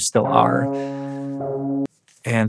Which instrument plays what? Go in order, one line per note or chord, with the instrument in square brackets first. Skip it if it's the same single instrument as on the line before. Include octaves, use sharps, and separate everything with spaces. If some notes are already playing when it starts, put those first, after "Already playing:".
[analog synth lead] C#3
C#3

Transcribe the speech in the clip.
still are? And